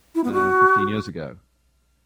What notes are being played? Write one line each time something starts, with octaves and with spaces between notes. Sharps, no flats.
E4
B3
F#4